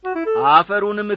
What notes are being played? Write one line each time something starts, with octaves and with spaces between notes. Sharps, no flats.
F#4
E4
A4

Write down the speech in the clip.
አፈሩንም